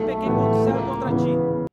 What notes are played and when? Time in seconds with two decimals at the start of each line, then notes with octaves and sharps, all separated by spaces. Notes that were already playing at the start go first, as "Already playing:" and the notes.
Already playing: B1 A3
0.26 A2 E3 G3 B3
0.65 C#2 A#3
1.06 C#3 E3 B3